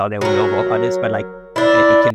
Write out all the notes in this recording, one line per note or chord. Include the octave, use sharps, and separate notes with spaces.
F#3 A#4
D4 E4